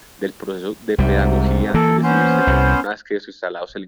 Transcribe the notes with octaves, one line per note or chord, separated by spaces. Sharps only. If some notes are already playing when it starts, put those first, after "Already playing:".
C2 G#2 C3 G3
E3 A#3 A4
B3 C#4 C5
C2 C3